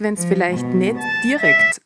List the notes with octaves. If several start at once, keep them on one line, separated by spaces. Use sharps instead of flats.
F3
B2
A5
E5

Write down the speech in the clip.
wenn es vielleicht nicht direkt